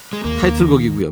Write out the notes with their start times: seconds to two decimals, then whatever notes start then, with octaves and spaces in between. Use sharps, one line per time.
0.13 G#3
0.25 D#2 A#3
0.43 D#2
0.60 D#3